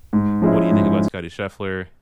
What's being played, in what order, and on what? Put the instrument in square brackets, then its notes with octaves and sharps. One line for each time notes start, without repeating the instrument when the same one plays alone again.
[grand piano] G#2
F3 G#3 C#4 E4
G#2